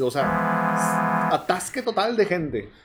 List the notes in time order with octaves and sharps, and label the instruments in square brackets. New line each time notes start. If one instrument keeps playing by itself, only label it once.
[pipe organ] E3 F3 G#3 B3